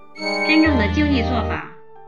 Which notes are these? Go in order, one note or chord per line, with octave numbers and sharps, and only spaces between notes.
G3 G#3 D#4 C#7
E2 G#2 F3 D4
A#3 G4 D#5